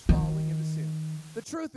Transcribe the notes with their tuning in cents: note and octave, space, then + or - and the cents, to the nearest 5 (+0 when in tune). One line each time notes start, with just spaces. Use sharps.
D#3 +15